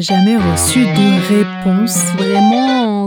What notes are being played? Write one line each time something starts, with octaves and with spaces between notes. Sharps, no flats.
G5
F2
D#3
C4
F#3
F3
A#4
G5
D5
B4